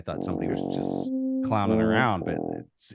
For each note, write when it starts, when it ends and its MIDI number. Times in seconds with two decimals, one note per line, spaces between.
0.12 1.02 30
1.05 1.53 60
1.65 1.99 45
2.19 2.55 28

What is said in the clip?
thought somebody was just clowning around, but it's